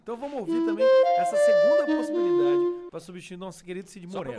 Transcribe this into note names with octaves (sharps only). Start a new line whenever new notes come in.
E4
C5
F5
D5
D#4
F4